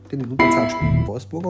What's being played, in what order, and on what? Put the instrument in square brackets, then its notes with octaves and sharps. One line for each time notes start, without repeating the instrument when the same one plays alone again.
[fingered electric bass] B3 [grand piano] E4 B5 C7
[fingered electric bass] D#1 D#2 B2